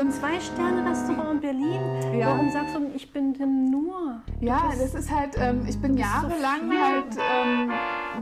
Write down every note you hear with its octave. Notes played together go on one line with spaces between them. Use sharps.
D2 G#2 D#4
B3
C3 B3 A#5
D#2 A5
D1
G1 G#3
F#4
D#4 B4 C#5 A5
A#3 B3 C#4 D4 F4